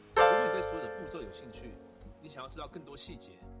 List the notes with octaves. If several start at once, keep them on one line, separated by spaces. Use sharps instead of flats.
A4 C5 D5 F5 A5